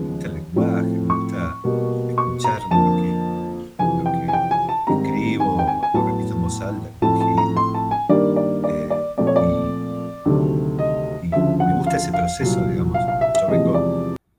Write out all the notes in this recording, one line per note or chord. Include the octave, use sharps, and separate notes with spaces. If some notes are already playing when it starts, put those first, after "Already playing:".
Already playing: D#2 C#3 F3 G#3 B3
A2 F3 A3 C4
C#6
B2 G3 A#3
C#6
A#5
F2 D3 F3 A#3 A5
F2 C3 E3 G#5
G5
G#5
G5
G#5
A5
G#2 D#3 G3 C4 A#5
G#5
G5
G#5
G#5
A2 F#3 B3 A5
A2 F3 A3 C4 A5
A5
A#5
C6
A5
G#5
G2 D#3 G3 A#3 D5
D5
D5
D5
A#2 F3 A3 C4 D5
C#5
D5
D2 C3 D#3 F#3 A3
D#5
D2 C#3 F3 E5
F#5
F5
F5
C2 A#2 F#3
F5
F5
E5
E5
E2 C3 F3 G#3 C4 D#5
D5